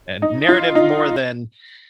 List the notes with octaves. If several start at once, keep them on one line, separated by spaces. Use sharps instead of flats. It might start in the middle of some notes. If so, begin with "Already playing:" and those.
D#4
F4
D#4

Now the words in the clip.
And narrative more than,